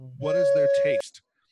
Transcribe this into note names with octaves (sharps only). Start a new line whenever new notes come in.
C#5